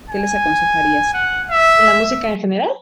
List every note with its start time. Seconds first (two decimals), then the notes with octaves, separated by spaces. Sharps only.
0.10 G#5
1.14 F#5
1.51 E5